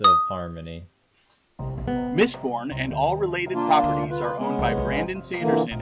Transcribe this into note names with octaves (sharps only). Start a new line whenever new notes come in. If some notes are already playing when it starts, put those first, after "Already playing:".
D#6
B3
A#3 D4 F4
F4 B4
G#3 B3 C#4
A#2 D3 E3 A#3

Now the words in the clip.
of harmony. Mistborn and all related properties are owned by Brandon Sanderson